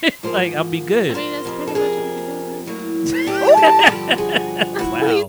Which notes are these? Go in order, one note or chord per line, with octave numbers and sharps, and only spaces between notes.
G#2 F3 A#3 A#4 C5
A#4 C5
F2 C3 F3
A4
G#4 A#4
A2 F#3 A#3
G4 A4
G4 A4
G2 D3 F3 G4 A4
F#4 G#4
E4 F#4